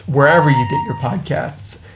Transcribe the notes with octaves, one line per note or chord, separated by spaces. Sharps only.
A#5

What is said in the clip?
wherever you get your podcasts.